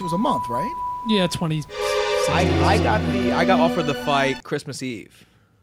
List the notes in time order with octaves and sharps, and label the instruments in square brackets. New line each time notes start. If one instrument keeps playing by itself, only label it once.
[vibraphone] B5
[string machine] G#4 B4 C5 D5 A#5 D6
F2 E3 F#4 F5
B3 D5
F#6
A5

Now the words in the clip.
It was a month, right? Yeah, twenty six I, days. or I something got like the yeah. I got offered the fight Christmas Eve.